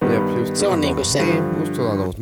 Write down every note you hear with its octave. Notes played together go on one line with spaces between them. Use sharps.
G2 D#3 G3 B3
G2 D3 F3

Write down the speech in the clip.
Jep, just Se on jotain niinku se. Niin, just jotain tuommoista.